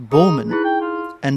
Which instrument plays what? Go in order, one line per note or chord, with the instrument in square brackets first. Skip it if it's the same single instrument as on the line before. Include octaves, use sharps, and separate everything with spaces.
[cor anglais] D#4 [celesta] G#4
[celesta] D#4 E4 G#4 [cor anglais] B4
[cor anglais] G5
F4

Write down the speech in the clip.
bomen. En